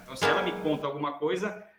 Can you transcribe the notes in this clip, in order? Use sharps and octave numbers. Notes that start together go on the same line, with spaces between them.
G#3 A#3 B3 E4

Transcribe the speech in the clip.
Então, se ela me conta alguma coisa,